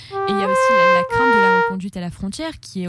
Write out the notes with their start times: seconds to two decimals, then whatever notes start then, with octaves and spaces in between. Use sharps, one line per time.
0.13 G4
0.46 C5
1.12 A#4